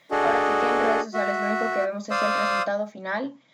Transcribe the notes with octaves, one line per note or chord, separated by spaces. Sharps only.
D4 F#4 G#4 A4 D#5
F#4 E5
C5 D5 F5 D#6 E6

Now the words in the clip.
Ahora sí que en redes sociales lo único que vemos es el resultado final,